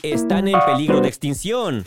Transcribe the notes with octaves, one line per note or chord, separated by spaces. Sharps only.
A#3 E4
G3
D5 F5 F#5 C#6 D#6
G3 B3 D4 F#4 B4 C5